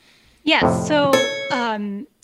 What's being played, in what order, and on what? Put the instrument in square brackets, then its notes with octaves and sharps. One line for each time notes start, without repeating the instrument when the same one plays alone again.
[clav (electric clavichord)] F2 A2 C3
[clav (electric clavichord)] A4 [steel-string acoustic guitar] C#5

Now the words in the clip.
Yes. So um,